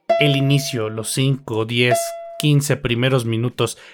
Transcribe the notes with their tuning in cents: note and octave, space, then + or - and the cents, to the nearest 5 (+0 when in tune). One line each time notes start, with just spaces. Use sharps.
E5 +30
E5 +40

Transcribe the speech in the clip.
el inicio, los 5, 10, 15 primeros minutos